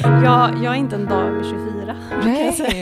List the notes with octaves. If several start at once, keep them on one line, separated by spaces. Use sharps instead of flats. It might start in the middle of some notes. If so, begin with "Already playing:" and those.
C#3 E3 A#3 E4 B4
F#2 A#3 E4 G#4 B4
G#3 B3 E4 G#4 B4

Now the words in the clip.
Jag, jag är inte en dag över 24. kan jag säga.